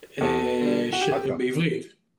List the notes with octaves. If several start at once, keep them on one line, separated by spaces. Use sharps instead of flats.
E2 A4
D3 G3
F#4
G4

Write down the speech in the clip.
בעברית.